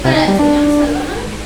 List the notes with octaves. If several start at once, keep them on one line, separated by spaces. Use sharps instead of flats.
C3
D#4
G3
D4